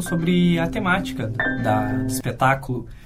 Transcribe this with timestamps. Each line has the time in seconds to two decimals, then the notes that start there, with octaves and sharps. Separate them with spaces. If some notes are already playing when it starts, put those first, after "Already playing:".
0.06 C3 G6
0.30 C4
0.53 C3
0.76 C3
0.99 C4
1.22 C3
1.40 A6
1.45 C4 G6
1.69 C3
1.91 C3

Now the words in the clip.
sobre a temática da, do espetáculo,